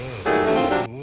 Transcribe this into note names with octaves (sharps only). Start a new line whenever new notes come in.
A#2 D#3 F#3 G3 A3 G#4
B2 D3 E3 F#3 G3 A3
D2 D#3 C4 F4
D3 F#3 G3 D4